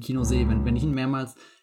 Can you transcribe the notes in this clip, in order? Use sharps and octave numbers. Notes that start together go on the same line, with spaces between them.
C#2